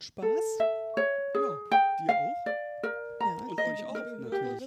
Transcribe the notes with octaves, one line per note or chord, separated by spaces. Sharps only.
A4
E5
C#5
G#4
G5
F5
D5
A#4
A#5
D#5
A#4
G4